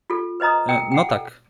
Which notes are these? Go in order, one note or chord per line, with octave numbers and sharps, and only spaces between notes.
F4 A4
B4 C5 D#5 A#5 D#6
A#4 G5
F#5 G5
A4